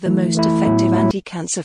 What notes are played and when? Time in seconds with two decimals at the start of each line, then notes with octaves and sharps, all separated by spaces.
0.06 E3 A3 E4
0.35 E3 A3 E4
0.65 A2 F#3 B3 E4
0.95 A2 F#3 E4